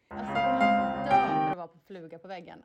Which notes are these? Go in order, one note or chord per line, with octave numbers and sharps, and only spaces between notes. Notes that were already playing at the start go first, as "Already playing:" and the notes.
C#2
C#3
F5
C4
G#3 F5
C#2
C#3
C3 G5
D#3